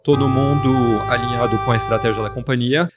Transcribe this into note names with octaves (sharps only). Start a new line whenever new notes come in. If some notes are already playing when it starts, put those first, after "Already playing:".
G#1 A#2 G4 G#4